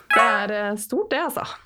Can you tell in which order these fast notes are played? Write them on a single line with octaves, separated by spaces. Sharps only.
G#5 E5 F#5 C#5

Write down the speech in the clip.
det er eh, stort, det, altså.